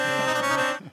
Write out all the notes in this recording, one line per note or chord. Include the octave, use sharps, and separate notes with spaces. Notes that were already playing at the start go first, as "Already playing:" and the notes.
Already playing: C4 D4
D#4
D4
C#4
D#4
C4 D4